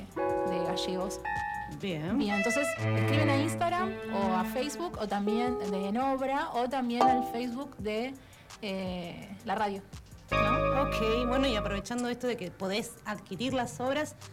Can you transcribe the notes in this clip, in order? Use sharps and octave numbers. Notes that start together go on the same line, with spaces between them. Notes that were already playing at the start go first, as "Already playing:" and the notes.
E4 F#4 B4 C#5 G#5
G#5 A5 A6 A#6
E5
A2
A3
G#4
E3 G4
G#1 C#5 D#5 D6 D#6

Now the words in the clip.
de Gallegos. Bien. Bien, entonces escriben a Instagram o a Facebook o también de En Obra o también al Facebook de eh, la radio. ¿No? Ok, bueno, y aprovechando esto de que podés adquirir las obras,